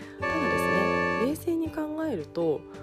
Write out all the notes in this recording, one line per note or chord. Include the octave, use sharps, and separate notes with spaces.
F2 C#5 D5 A5